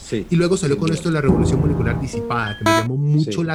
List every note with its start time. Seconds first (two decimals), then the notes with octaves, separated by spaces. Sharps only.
1.28 F1 A#1 E2
2.13 A#3
2.43 G#6 G7
2.66 E4 G6 C#7 D#7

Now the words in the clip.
Y luego salió con esto de la revolución molecular disipada, que me llamó mucho la